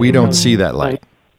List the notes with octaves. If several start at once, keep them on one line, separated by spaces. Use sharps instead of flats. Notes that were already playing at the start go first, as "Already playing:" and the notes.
Already playing: G#2
F3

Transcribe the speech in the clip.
We don't see that light.